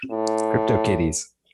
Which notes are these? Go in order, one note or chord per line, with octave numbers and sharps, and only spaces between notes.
A2